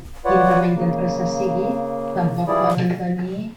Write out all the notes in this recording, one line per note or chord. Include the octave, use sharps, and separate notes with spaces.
F4 B4 C#5 D5 F#5
C#3 A#3
E3 F3 G3 E4 G#4 D5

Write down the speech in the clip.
quin tamany d'empresa sigui, tampoc poden tenir